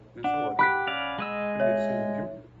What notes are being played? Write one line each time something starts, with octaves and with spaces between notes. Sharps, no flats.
D4 F#5
G4 B5 F#6 B6
C#4 D5 F5
G#3 D#5 E6
C#5 E5